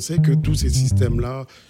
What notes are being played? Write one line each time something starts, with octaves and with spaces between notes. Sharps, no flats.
D#3
G1
C#2
C3
G2
G1